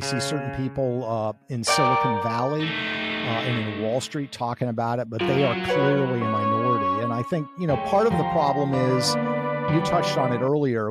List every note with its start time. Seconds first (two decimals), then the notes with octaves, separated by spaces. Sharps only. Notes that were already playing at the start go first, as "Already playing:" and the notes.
0.02 C#3
1.67 A#4 D5 F#5 G5
2.60 A3 D#4
5.21 F#2 F4
5.39 F#3
5.68 B4 C#5 F#5
6.22 C#4
7.69 G#3 A3 G4 C#5
8.10 F3 G4 C5 F5 A#5
8.73 D3 B4 D5 F5
9.04 A#3 B3
9.68 F#3 G3